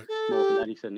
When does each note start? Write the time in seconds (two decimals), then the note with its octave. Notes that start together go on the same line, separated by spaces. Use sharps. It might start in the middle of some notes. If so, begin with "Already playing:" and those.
0.09 A4
0.31 G4